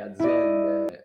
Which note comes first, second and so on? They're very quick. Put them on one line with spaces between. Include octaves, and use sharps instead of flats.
E4 D5 D#5